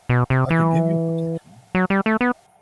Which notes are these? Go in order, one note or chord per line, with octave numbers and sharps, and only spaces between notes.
B2
C3
E3
F#3
G3
A3
B3